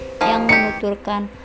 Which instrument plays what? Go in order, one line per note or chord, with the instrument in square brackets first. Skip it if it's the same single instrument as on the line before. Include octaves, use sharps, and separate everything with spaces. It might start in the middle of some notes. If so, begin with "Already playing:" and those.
[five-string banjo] D#3 F3 A#3
[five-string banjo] D#3 G4 [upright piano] C#7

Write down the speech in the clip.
yang menuturkan